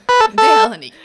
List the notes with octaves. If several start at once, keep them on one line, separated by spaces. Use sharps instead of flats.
B4
A4
A4